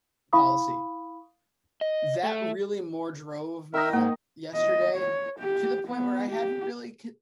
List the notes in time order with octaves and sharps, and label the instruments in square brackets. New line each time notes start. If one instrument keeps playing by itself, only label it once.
[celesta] E4 F5 B5 C#6 D#6
[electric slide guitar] D#5
A3
[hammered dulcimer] D#3 D#4 D#5 [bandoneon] A#4 E5
[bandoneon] G#2 [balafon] A#3
[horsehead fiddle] D#5
C#5
G4
B3
G4